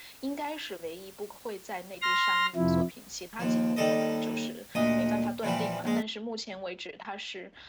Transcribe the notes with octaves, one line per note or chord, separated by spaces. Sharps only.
C6 F6 A#6
F2 C3 F3 E4
D#2 F3
D#2 G3 A4 D#5
D2 A#2 D#5 D#6
A#2 E3 F3 G3
A#1 G#3